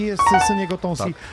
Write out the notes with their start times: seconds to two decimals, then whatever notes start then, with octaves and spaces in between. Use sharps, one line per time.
0.19 C#6
0.26 A#5
0.34 F#5
0.41 A5